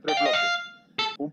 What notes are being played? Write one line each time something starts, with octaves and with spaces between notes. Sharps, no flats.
G5
F5
D#5
F5
A4